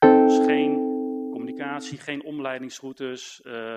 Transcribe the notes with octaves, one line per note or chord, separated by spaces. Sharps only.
C4 D#4 A4 G5